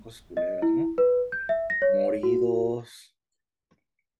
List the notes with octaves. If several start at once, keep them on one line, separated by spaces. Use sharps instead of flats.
D#5
E4
B4
G6
E5
A#6
C#5
F#4